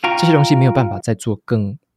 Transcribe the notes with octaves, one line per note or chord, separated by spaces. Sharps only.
F4 F5 G5 A#5 C#6